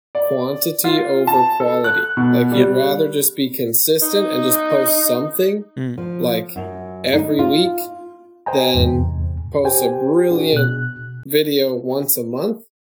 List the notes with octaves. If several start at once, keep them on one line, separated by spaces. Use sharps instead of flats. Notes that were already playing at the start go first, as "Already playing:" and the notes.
D5
F4
A5
A4
F#6
B2
G3
D#4
F3
F#2
D#4
F4
C5 D#5 G5 G#5 A#5
E2 G#2 C3
G4 C5 G5 G#5
D4 F#4 G#4
B2 F#6